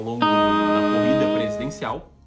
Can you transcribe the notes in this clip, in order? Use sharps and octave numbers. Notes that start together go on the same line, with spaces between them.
G#3 D#4 D#5